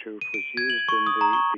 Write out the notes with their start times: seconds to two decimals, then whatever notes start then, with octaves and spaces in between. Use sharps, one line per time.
0.21 D#7
0.34 D7
0.57 G#6
0.70 F#7
0.89 C#6
1.07 D#6
1.21 A#5
1.33 C#6